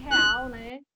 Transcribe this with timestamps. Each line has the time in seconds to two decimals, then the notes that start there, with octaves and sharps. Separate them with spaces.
0.12 F#6